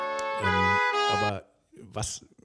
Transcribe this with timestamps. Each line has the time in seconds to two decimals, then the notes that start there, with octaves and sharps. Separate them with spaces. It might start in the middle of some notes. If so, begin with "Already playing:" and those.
Already playing: A3 D4 F#4 A4 C#5
0.42 G#4 B4
0.92 B3 E4 G#4